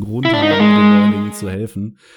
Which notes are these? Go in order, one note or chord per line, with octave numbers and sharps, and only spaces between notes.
E4
D4
D#4
A#4
G#3